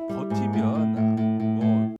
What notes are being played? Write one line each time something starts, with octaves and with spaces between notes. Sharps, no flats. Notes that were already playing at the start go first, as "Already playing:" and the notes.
Already playing: E4
G3
G#2
A2
A2
A2
A2
A2
A2